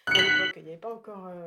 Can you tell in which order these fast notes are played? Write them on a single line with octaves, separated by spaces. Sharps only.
F#6 C#7 F#7 B6